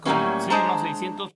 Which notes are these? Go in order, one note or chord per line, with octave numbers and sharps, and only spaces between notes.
A2 F#3 G3 A#3 C#4
G#3 D4 C5 A5 A#5